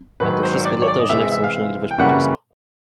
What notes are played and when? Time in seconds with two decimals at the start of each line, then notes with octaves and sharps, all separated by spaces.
0.20 G#2 D#3 F#3 B4
0.43 C5
0.65 D5
0.82 C#5
0.88 D5
0.98 D#5
1.09 C3 E3 G#3 C4 E5
1.20 E5
1.32 E5
1.44 F5
1.91 G5
1.98 F#2 C#3 E3 G3 A#3 F#5